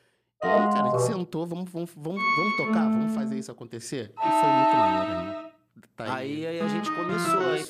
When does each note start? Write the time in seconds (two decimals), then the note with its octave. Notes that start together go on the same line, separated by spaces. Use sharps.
0.42 A3 A#4 D#5 F5 F#5 C6
0.56 G#3
0.92 G2 B2 E3
2.17 C#6
2.65 A3
4.18 D#4 E5 A5
6.60 G#3
6.86 D#4
7.09 F3
7.25 E4
7.40 F#4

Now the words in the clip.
E aí, cara, a gente sentou, vamos, vamos, vamos, vamos tocar, vamos fazer isso acontecer. E foi muito maneiro, irmão. Tá Aí, aí a gente começou, aí Começou,